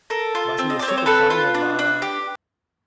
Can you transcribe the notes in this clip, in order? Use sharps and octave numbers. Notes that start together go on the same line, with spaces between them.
A4 A#4
F4
C4
D#5
C4 D5
C#5
C5
A4 B4
F4
D4
D4
G4